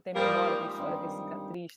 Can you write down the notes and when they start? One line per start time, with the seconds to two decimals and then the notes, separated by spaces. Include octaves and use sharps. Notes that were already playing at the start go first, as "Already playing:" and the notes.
0.15 G#2 F3 G3 G#3 A#3
0.78 G2 D#3 G3 C4